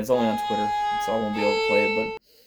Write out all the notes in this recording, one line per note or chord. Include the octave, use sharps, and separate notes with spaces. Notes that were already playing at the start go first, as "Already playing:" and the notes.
G#4
A4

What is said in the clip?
It's only on Twitter, so I won't be able to play it. But